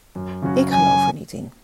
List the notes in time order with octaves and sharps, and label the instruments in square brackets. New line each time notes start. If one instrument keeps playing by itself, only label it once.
[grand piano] F#2
C#3 F#3 C#4 F#4
[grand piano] F#2 [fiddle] G#5